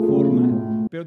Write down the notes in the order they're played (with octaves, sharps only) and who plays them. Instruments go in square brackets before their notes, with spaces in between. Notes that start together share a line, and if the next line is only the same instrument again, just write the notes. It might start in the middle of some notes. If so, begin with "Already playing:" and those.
Already playing: [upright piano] A3 F4 G#4
[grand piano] C#3
B2
A2